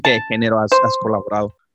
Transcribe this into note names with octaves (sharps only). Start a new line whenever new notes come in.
A5
C5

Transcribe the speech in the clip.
que de género has, has colaborado?